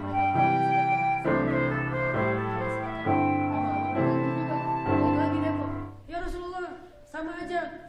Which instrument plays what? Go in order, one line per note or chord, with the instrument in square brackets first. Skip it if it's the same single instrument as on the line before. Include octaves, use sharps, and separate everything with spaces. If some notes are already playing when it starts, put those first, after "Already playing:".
Already playing: [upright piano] G2 G3
[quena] G5
[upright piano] C3 E3 G3 [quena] G5
[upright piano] C2 C3 E3 A3 D4 [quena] C5
[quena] E5
C5
A4
C5
[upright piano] A2 G3 E4 [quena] C5
[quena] A4
C5
G5
E5
[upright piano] G2 D3 C4 E4 [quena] G5
[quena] A5
G5
[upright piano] C3 E3 A3 C4 E4 [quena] A5
[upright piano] G2 D3 C4 E4